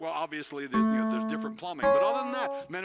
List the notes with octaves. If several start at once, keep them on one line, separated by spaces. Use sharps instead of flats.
A3
C#4 G#5 C6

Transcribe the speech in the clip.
Well, obviously, the, you know, there's different plumbing. But other than that, men